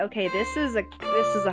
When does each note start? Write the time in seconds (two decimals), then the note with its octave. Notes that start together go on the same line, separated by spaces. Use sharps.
0.24 C5
1.01 D5